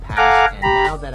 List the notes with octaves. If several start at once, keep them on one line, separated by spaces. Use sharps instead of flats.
A4 F5 F#5 G#5 A#5 D6
G4 A#5 B5